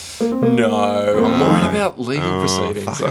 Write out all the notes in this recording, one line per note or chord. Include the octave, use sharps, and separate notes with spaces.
A#3
C4
A#3
C4
A#3
C4
G#3
D#3
F3
F#2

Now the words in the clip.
No, I'm worried about legal Oh, proceedings fuck.